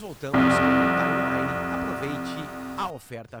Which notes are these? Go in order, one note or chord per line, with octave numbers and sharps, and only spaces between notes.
C2 F2